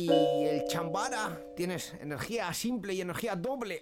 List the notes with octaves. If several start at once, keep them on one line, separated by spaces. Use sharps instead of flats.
D4 B4 C#5 D5 F5 F#7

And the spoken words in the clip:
Y el chambara, tienes energía simple y energía doble.